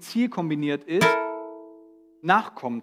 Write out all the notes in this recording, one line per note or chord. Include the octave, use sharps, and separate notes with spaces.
E4 A4 A#4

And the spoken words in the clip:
Ziel kombiniert ist, Nachkommen